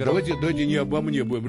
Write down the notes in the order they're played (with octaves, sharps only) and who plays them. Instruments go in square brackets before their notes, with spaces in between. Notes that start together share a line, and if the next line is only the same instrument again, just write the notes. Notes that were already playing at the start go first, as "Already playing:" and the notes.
[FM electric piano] D3 [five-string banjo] B4
[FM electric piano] D2
[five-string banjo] B4
[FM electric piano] D3
D4
G3
A1
A3
A3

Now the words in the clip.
долго давайте, давайте не обо мне будем,